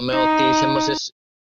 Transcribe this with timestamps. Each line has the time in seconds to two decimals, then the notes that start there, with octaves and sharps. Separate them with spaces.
0.12 D#4